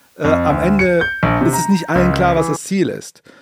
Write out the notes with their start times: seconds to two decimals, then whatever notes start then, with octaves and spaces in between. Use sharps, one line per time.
0.24 F2
0.50 D2
0.79 C#7
1.01 G6
1.23 A#1
1.41 C3
1.53 A#5
1.95 C#2
2.37 E3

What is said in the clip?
äh, am Ende ist es nicht allen klar, was das Ziel ist.